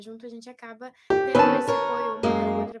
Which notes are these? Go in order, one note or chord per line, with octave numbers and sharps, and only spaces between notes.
G4
D#3 C4 C#4 B4 A5
A#4 C#5
F#2 G#3 A#3